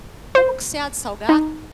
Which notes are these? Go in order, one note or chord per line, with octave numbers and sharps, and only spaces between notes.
C5
D#4